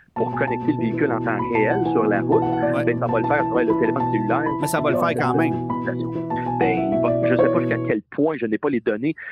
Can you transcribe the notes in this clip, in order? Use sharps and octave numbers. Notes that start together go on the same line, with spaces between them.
B2 A5
B2 G#5
B2 A5
B2
E3
E3
B2
B2
B2 B5
B2 A5
E3 F#5
E3 G#5
B2
B2
E3 A5
F#5
E3
F#5
B2 D5
B2
B2
B2 A5
E3 A5
E3 A5
E3 A5
E3 B5
B2 A5
B2 A5
E3
E3
E3 B5
E3 A5
B2 E5
B2 D5
B2
F#5
B2
G#5
E3 G#5
E3
B2 B5
B2
E3
E3
B2 A5
B2 G#5
E3 F#5
E3 E5
B2 E5
B2 D5
E3 D5
E3 C#5
B2
B2